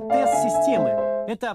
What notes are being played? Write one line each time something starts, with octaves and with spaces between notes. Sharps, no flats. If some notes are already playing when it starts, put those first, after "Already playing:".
Already playing: A3
D5 F5
F5
D3 E5 G#5
E5 G#5
G#3 C5 E5
C5 E5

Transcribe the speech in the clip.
тест системы, это